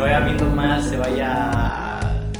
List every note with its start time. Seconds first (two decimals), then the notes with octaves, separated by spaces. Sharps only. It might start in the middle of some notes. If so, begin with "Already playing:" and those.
Already playing: A2 C#4
0.08 G#6
0.17 B3 F#6
0.39 D4
0.62 D4 G#6
0.86 B3
1.09 B3
1.32 C#3